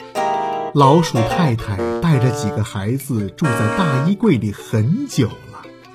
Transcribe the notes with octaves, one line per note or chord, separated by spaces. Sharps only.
D#3 G#3 A#3 E4 G4 A#4
A#4 B4
A3 A#3 D4 F4 F#4 C#5
G3 G#3 A#3 C4
A#2
D3
A#3 C#4 D#4